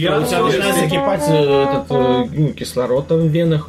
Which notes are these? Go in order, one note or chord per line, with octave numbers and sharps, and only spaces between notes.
B3
C4
C#4
D4
C#4
B3